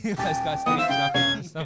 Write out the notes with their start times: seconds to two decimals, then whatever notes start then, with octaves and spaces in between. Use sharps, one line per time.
0.18 D#1 G5 G#5 A6
0.66 E3 B3 D#4 D#6
0.78 C5 E5 F5 E6
0.89 C#3 G5
1.14 E1 C#4 G#6 C7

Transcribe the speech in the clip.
Es kāds trips nāk.